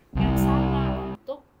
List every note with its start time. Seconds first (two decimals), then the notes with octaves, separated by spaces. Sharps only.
0.15 C2 G3